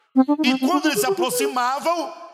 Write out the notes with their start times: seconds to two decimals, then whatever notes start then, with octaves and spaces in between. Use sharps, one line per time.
0.16 C4
0.28 D4
0.38 D#4
0.45 B3
0.50 C4
0.61 C4
0.72 D4
0.84 D#4
0.96 G#4
1.07 G4
1.18 F4
1.31 B4
1.41 G#4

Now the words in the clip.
E quando eles se aproximavam,